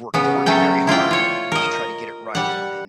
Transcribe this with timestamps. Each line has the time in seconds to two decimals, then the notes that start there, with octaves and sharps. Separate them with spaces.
0.14 C#3 B3
0.46 F#3 A3 C#4 G5
0.87 E4 F4 D5 G5
1.11 F4 C#5
1.52 A#4 D#5
2.35 G3 F#5